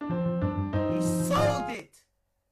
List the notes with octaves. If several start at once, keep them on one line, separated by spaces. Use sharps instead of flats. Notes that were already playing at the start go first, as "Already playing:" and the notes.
D4
F3 C4
F3
G2 D4
G2
G2 C4 D#4
F3
F3
F3
G#1 F4 G#4